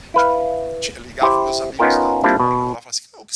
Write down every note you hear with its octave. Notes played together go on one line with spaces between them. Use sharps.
E4 B4 F5
E4 G4 C5
B3 C#4 D#4 F4 A#4 G5
G3 A#3 C4 D4 E4 F4
B2